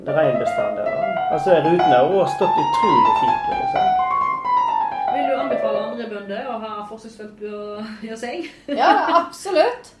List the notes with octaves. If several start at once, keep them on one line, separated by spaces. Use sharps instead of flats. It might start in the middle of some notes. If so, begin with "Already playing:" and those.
D5
D#5
E5
F5
D#5
E5
F5
F#5
G5
G#5
G#5
F#5
G5
G#5
A5
A#5
C6
A#5
B5
A5
A5
G#5
G5
F#5
C6
C#6
C6
C6
B5
A#5
A5
G#5
G5
F#5
F5
E5
D5
C#5
D5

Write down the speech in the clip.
rein bestand der. Altså, Rutene har også stått utrolig fint, vil jeg si. Vil du anbefale andre bønder å ha forsøksfelt på gjøre seg? ja, absolutt.